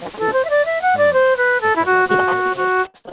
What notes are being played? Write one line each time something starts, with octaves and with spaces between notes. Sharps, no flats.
A4
C5
E5
D5
E5
F#5
D5
C5
B4
A4
E4
F#4
F#4
F#4